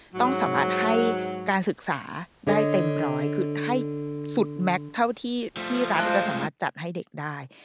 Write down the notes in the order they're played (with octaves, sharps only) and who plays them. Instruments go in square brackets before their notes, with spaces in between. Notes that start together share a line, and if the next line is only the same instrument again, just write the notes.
[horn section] G#2 F#3
[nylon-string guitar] D3 C#5 D#5
[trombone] F3 [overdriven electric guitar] G3 A3
[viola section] G#3 F4 C5 [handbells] F5 A5 F#6